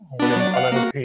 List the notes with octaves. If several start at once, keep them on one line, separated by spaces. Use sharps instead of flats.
B3 D4
F#3 D5
F5 F#5
A#3 F#4